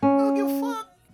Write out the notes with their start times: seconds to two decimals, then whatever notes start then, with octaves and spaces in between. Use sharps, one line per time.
0.02 C#4